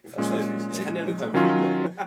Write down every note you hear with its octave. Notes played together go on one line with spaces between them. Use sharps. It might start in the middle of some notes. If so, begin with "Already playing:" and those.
A#2 G#3 C#4
D#3 F#3 C#4 F4